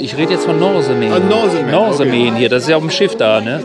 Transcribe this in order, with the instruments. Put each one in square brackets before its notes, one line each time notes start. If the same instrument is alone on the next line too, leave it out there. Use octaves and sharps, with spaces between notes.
[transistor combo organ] D3 D4 [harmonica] F4 G#4 [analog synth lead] A#4
[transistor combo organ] F#5 A5